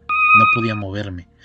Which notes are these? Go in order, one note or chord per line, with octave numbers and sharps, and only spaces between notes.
D#6